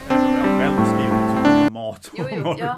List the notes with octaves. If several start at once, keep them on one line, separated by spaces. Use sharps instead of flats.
C4 D4
G3
A2
A2
C4
D3 D4